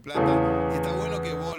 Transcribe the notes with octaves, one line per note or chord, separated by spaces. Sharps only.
E2 C#3 E3 A3 G#4